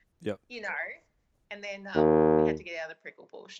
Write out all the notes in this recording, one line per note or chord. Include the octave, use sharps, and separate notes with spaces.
D#2